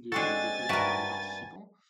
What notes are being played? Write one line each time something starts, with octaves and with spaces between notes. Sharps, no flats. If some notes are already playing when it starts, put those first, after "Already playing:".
G#3 C4 D4 F#4 A4 G#5 A6
G2 F#4 A#4 D5 E5